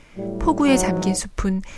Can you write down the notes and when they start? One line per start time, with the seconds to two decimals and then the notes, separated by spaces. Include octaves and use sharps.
0.15 A2 F#3 G3
0.65 G#2 E3 F#3